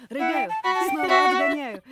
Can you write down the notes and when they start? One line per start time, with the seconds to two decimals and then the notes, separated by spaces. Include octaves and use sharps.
0.19 E4 F#5
0.34 G5
0.49 A5
0.63 F#4 B5
0.75 A5
0.87 G5
0.98 F#5
1.08 F#4 E5
1.23 F#5
1.39 E5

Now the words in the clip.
рыгаю, снова отгоняю